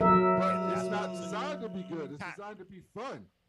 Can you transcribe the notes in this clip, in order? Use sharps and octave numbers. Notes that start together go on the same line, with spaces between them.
F#3 A#4 E5